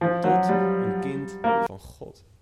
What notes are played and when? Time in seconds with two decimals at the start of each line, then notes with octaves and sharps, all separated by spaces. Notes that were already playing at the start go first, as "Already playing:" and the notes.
0.01 F3
0.24 F#3
0.49 G3
1.44 A#3